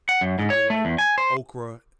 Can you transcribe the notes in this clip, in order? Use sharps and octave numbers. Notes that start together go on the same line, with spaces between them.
F#5
F#2
G#2
C#5
A3
E2
G#5
C5